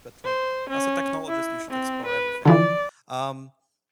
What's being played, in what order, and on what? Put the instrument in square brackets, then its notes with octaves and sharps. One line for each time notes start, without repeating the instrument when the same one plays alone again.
[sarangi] C5
C#4
E4
C4
B4
[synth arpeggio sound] D3 E3 F3 [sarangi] D5